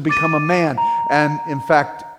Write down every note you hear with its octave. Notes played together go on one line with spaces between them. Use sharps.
D6 A6 D#7
A#5
A#5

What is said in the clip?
become a man and in fact